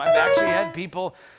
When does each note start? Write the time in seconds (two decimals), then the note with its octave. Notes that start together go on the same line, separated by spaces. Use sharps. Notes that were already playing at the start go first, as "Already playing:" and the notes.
0.06 E5
0.17 A#4
0.27 C#5
0.37 E4
0.47 E4